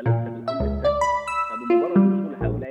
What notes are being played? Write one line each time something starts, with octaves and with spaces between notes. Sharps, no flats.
A#2
E5
C#2
D5
B5
E6
F4
G3
A#1